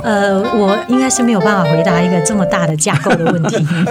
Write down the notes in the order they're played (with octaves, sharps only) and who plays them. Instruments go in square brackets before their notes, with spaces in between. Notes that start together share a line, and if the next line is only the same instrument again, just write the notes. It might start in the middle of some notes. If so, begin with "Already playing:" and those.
Already playing: [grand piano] D5 E5
F5
G5
[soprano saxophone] F4
F4
G4
[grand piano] G5
[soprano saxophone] G4 [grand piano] F5
[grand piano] E5
[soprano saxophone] A4
[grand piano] D5
[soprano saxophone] A#4
[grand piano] E5
[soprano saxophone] A4 [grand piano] F5
[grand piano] C5
D5
E5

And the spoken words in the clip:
呃，我应该是没有办法回答一个这么大的架构的问题。